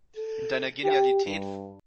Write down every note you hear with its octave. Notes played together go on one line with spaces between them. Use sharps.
A4
G4
G2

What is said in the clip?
In deiner Genialität